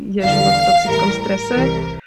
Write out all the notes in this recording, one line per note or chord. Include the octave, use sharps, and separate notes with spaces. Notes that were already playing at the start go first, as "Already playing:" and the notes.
E2 D3 G3 F5
A2 E3 G3 A#4
A#4
C2 C3 E3 G3